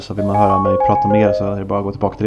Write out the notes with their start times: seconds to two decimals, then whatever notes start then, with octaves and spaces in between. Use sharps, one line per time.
0.18 D#5
0.34 G#5
0.50 C#6
0.65 C5
0.80 G#5
0.95 G#5
1.10 C5
1.26 D#5